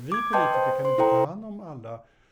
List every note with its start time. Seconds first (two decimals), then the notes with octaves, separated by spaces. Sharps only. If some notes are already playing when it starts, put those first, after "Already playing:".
0.12 D6 G#6
0.33 B4 D#5 G5 A5 C6 G6
0.55 C5
0.85 C5 C6
0.98 E4 A4 C5 G5 A#5